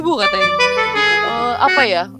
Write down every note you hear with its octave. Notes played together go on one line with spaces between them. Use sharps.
D5
D5
B4
A4
G#4
F#4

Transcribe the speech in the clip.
bu katanya gitu. uh, apa ya